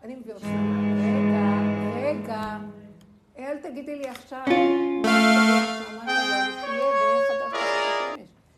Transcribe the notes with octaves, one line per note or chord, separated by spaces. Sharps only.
G#2 E3 G#3
C#4 F4
A3 F5
C4 G#4 G5
C#5
E4 F4 G#4 A#4 D5 D#5